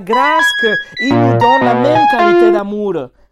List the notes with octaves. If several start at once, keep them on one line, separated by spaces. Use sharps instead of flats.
B5
G#6
B6
A#2
A#5
B2
G#5
F4